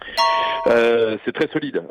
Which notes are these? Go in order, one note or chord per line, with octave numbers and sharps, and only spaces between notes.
E5 A#5 C#6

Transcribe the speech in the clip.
Euh, c'est très solide.